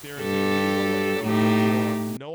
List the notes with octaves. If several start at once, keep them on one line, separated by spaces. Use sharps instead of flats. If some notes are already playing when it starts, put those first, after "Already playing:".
G2 G4 A4
A2 D#4 G4